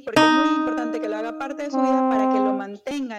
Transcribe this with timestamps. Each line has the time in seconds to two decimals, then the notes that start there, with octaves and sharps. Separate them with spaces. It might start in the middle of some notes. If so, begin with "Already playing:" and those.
0.16 D#4
1.72 C4